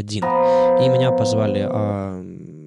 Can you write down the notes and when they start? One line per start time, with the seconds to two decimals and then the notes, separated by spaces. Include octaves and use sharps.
0.22 F3 B3 B4 A#5